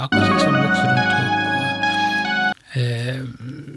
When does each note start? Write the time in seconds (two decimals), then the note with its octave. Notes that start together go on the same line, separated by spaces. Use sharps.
0.12 G#1 G#2 F#3 C#4 F#5
0.22 D#5
0.31 C#5
0.41 D#5
0.55 F#5
0.97 G#5
1.06 F#5
1.13 G#5
1.83 G#5
2.25 F#5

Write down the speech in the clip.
akkurat slik som vokser rundt eh,